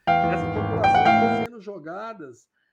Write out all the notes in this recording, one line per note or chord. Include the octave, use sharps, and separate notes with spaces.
E2 F5 G5
E2
G#1
G#1
E1
G5
E1
F#5
A2 F5 G5
A#3